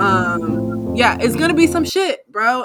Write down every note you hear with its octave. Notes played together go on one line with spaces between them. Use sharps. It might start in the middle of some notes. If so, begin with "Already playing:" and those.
Already playing: A2 F3 C4 E4
A#1
A2 F3 C4 E4
F2
D3 F3 A#3
F2